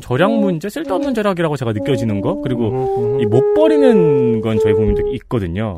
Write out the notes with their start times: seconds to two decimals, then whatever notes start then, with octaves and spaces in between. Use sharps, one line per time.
0.21 C#4
0.83 C#4
1.76 C#4
2.06 D4
2.69 G4
3.00 G#4
3.30 G#4
3.61 A4
4.54 A4
4.85 G#4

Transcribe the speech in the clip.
절약 문제, 쓸데없는 절약이라고 제가 느껴지는 거, 그리고 음흠, 음흠. 이못 버리는 건 저희 부모님도 있거든요.